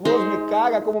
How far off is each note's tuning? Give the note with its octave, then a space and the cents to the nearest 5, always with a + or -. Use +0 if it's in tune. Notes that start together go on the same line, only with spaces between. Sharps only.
G#3 +0 D#4 +40 C5 +0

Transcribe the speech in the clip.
voz me caga, cómo